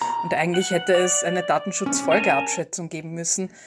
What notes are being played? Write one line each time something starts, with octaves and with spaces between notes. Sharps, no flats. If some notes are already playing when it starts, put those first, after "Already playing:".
A#5
F#5
D5
C#4
A#4 G#5 A5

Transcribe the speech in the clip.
Und eigentlich hätte es eine Datenschutzfolgeabschätzung geben müssen,